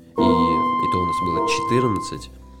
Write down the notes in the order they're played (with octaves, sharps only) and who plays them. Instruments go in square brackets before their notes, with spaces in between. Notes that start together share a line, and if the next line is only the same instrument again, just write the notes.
[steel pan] B3 E4 A#4 [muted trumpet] C6
[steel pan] E4 A#4